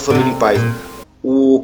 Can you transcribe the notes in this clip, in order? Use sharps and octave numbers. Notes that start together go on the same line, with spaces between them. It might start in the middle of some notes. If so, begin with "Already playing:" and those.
D3
C3
A#2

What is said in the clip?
família em paz. O